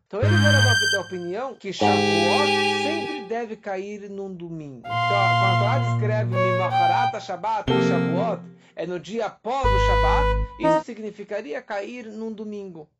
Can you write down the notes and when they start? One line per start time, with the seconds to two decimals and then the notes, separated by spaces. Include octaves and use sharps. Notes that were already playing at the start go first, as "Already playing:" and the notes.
0.22 G#2 G6
1.81 G#2 G4 G#5
4.88 A#2 F5 C6
6.33 C#5
6.72 G5
7.68 C3 F3 A#3 G4 A4 G7
9.64 G#1 B4
10.64 E3 D#4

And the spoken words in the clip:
Então eles eram da, da, opinião que Shavuot sempre deve cair num domingo. Então quando a Torá descreve Mimacharata Shabbat, que Shavuot é no dia após o Shabbat, isso significaria cair num domingo.